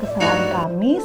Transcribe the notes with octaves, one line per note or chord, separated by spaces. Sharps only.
G2 F#3 A3 D#4 F#4